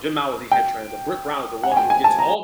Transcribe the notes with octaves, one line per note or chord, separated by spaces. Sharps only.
G5
F#5
G#5
G5
G#5
A5
A#5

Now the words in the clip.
Jim Maurer is the head trainer, but Britt Brown is the one who gets all